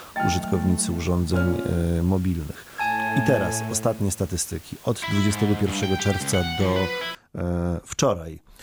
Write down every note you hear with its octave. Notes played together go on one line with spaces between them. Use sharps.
E3 F#3 A3 D#5 G5 A5 F6 A6
A#2 C#4 F6
A2 G#5 A5 G#6
E4
G#2
G2
G5
G4
C#2
F#5
F3
B4
E4